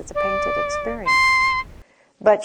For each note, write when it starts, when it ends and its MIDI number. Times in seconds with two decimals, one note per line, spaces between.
0.15 0.93 74
1.06 1.59 84